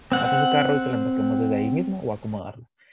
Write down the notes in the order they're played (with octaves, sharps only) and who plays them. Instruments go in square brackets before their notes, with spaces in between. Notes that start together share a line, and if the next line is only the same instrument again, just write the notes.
[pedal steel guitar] C4 F#5